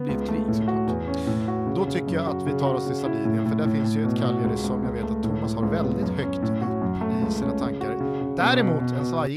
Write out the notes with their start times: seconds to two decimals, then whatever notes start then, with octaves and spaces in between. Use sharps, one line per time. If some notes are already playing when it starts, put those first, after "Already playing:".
Already playing: B3
0.09 C#2
0.28 A3
0.48 A2
0.68 F#4
0.87 E2
1.08 C#4
1.27 A2
1.48 F#4
1.66 C#3
1.87 C#3
2.07 F#2
2.27 F#4
2.47 C#3
2.66 F#4
2.86 C#3
3.06 E4
3.25 A2
3.46 A2
3.65 A2
3.84 A2
4.04 B2
4.25 F#4
4.44 C#2
4.64 C#2
4.84 C#2
5.03 A3
5.24 A2
5.44 A2
5.63 C#2
5.83 B3
6.03 F#2
6.22 C#4
6.42 A2
6.61 F#4
6.82 F#2
7.01 A3
7.22 C#2
7.42 C#4
7.61 C#3
7.81 F#4
8.00 C#3
8.21 C#3
8.40 B2
8.60 B2
8.79 B2
9.00 B2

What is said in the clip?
blir ett krig såklart. Då tycker jag att vi tar oss till Sardinien, för där finns ju ett Cagliari som jag vet att Thomas har väldigt högt upp i sina tankar. Däremot en svajig